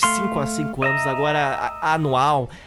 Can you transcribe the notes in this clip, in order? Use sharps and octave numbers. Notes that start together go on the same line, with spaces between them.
A3 F5 C6
D#5 E5 A#5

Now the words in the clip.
5 a 5 anos, agora anual.